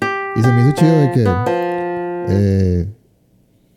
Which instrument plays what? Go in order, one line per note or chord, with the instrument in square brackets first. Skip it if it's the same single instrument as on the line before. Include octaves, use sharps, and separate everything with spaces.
[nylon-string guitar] G4
G4
F3
B3
F3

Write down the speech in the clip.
Y se me hizo chido de que eh,